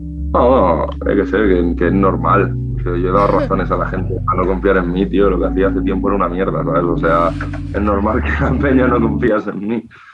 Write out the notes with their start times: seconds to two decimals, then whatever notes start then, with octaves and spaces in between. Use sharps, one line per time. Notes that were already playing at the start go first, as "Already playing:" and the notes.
Already playing: C#2 E3 D4
0.18 C#2
0.61 C#3
1.02 B1 C#4
1.44 B1 B3
1.86 B2 A3
2.29 B2
2.70 G1
3.12 E3
3.53 G1 B3
3.95 G2
4.38 A1
4.80 E3
5.21 A1 B3
5.33 C#4
5.42 B3
5.63 A2 C#4
5.84 A3
6.04 G1 B3
6.33 B3
6.46 D3
6.60 C#4
6.88 G1 D4
7.30 F#2
7.72 D2
8.14 D2
8.57 D3 D4
8.71 C#4
8.84 B3
8.98 D3
9.12 A3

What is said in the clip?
no, hay que ser, que, que es normal. Yo he dado razones a la gente a no confiar en mí, tío. Lo que hacía hace tiempo era una mierda, ¿sabes? O sea, es normal que la peña no confías en mí.